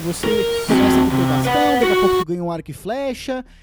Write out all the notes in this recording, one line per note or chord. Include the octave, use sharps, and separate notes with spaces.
A#4
C4 F#4
C3
B4 F#5
F#4